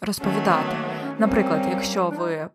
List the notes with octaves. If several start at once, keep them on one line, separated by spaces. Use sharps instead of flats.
D#3 F#3 A3 C#4
C4
B3
A#3
B3
C#4
G3 A#3 C4 C#4
D4
D#4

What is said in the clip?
розповідати. Наприклад, якщо ви